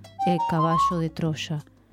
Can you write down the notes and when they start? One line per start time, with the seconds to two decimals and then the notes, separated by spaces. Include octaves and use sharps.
0.19 G5
0.38 A#5
0.58 C6
0.69 C6
0.77 C#6